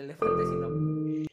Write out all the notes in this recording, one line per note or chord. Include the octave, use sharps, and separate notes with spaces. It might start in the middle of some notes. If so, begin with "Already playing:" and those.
F1 A4
D#3